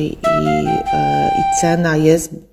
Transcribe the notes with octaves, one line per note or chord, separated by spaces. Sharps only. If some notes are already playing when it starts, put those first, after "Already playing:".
E5
F5
G5
G5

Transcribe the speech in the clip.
i, y, i cena jest,